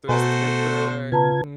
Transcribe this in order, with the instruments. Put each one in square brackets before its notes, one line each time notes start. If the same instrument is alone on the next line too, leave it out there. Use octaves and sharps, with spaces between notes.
[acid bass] B2 [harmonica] A3 F#4 C5 [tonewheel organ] A4 [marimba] G#5 A#5
[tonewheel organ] C#3 F4 G#6 [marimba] B4 A5 A#5